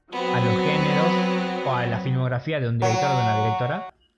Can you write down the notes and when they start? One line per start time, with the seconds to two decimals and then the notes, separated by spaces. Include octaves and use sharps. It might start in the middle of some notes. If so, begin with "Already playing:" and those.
0.12 F#3 B3 C4
2.82 F#3